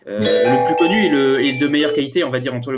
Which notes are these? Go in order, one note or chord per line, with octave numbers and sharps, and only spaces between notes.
B4 D5 E5
G5 G#5 G6
A#4 A5
B6
D7
A4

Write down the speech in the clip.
Euh, le plus connu et, le, et de meilleure qualité, on va dire, entre le